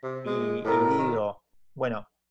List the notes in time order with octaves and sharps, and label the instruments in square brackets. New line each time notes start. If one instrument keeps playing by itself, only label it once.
[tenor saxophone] C3
G#3
[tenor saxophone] A2 [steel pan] A4 A#4
[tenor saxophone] D#3